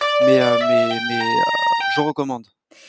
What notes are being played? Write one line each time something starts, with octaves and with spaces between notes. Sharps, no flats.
D5
D5
D5
E5
G5
A#5
G5